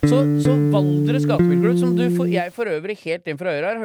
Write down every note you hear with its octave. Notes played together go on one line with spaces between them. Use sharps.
D3
D3
F3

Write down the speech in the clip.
Så, så Valdres gatebilklubb, som du for, jeg for øvrig helt inn fra øret her